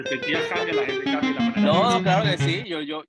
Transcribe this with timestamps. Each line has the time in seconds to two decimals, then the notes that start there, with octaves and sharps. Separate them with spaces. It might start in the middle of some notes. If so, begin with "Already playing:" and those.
0.06 C5
0.23 B4
0.35 A4
0.39 A#4
0.56 A4
0.73 G#4
0.89 G4
1.06 C#4
1.23 C4
1.40 A#3
1.57 G#3
1.73 F#3
1.90 F#3
2.06 E3
2.24 D3
2.40 C#3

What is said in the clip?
Las perspectivas cambian, la gente cambia la manera no, No, claro que sí, yo, yo,